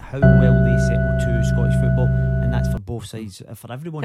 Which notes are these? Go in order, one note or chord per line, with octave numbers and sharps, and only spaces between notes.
C2 C3 F#3 E5 F#6